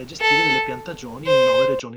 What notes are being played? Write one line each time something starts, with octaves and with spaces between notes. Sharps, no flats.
A4
C5